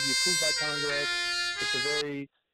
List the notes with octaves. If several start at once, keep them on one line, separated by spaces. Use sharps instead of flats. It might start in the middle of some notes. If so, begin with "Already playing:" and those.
Already playing: C5
A#4
F4
G#4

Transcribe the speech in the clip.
be approved by Congress. It's a very